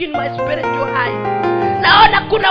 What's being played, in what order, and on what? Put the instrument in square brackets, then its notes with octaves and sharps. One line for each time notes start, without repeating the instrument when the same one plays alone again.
[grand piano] A#2 F5
C4 C5
A#2 A#4
A#2 A#4
G#4
G#3
G4
A#2
F4
G2 G4
D#3
D#3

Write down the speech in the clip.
in my spiritual eyes naona kuna